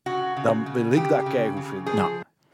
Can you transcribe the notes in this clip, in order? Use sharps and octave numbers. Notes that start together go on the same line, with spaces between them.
C#3 F#4
C#3
C#3
C#3 G4
C#3
C#3
F3 G#4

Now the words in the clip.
dan wil ik dat keigoed vinden. Nou,